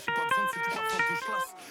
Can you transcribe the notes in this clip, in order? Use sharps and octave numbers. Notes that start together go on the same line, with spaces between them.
A#4
C5
A#4
A4
A#4
C5